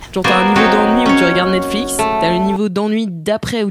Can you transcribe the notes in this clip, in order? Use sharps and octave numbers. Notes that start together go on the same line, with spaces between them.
A#3 B3 F#4 C5 D5 G#5
F#3 C4 D#4 F#4 C#5
C#4 C#5
A3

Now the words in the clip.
Genre, t'as un niveau d'ennui où tu regardes Netflix, t'as le niveau d'ennui d'après où